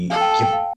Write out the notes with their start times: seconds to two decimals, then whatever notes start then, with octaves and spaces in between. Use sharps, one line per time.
0.10 A4 F5
0.21 G5
0.32 A5
0.43 G5
0.53 F5